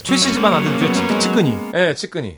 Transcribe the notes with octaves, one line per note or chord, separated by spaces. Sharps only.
F#3
C#4
A#3
F#3
A#3 C#4
F#3 B3
A#3 C#4
F#3 G#3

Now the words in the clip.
최씨 집안 아들 중에 측, 측근이. 예, 측근이.